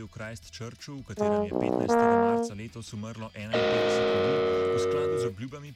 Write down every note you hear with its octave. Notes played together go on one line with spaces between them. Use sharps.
G#3
B1
A#3
F#4 A#4 D#5